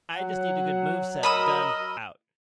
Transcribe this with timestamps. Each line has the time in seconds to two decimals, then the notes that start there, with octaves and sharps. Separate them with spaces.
0.16 F#3 F#5
1.23 A#4 D#5 B5 D#6 E6